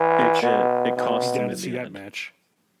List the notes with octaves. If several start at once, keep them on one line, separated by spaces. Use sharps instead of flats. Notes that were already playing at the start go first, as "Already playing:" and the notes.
Already playing: E3
B2
B2